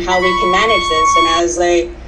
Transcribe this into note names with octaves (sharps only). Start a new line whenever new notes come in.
B5
C#6
C#6
C#6